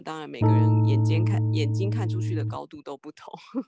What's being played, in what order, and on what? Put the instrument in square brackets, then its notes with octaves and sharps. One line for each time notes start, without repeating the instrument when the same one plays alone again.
[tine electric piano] A2 D#4 A4